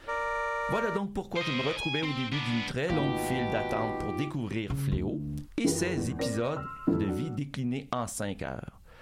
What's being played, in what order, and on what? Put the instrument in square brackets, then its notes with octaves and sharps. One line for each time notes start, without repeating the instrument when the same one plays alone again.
[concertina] A#4 D5
[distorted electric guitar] C5 D#5
G#5
C4
B3 D4
[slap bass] G#1 A3 A#3 [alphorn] B2 [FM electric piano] D#4 F4 [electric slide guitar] G4
[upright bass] C#3
D2
[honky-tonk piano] F#1 E3 F4 G4 G#4 B4
E2 G#2
C4 A#4 D5 D6 A#6
C6 E6 F6
F2 E3 G3 A3 E4
F#3 D4 F#4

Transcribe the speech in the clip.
Voilà donc pourquoi je me retrouvais au début d'une très longue file d'attente pour découvrir Fléau et ses épisodes de vie déclinés en cinq heures.